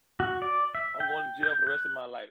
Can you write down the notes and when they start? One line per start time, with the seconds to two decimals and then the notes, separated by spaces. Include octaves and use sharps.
0.20 F#4
0.42 D5
0.75 E5
1.00 G5
1.43 G6
1.67 F#6